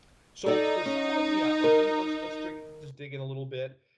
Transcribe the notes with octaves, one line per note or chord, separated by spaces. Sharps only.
D#4 A4 D5
C#4
A#4